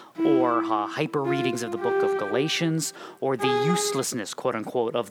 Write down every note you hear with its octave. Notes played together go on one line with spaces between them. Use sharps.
E4
F4
G4
G#4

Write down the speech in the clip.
or uh, hyper readings of the book of Galatians, or the uselessness, quote unquote, of